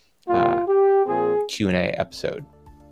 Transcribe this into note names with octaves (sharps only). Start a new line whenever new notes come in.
C2 A#2 G3 A#3 F4
G4
A#2 F3 C4 G#4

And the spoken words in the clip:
uh, Q&A episode.